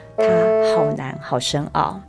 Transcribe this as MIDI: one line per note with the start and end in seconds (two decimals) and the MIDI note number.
0.19 0.91 57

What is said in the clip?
它好难，好深奥。